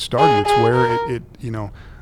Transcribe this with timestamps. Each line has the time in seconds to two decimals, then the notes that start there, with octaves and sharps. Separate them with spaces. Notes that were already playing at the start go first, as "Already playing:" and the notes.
0.19 G#4
0.47 G#4
0.74 A#4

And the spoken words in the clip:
started. It's where it, it you know,